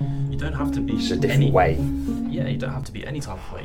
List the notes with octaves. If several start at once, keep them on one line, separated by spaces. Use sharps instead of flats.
C#3
C#2
C#4
A#3
C#3
C#2
C#4
A#3
C#3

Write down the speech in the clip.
You don't have to be it's a different any, way Yeah, you don't have to be any type of way.